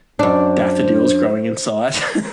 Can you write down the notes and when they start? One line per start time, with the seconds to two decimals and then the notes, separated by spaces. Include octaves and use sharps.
0.19 F#2 D4 C5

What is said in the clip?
daffodils growing inside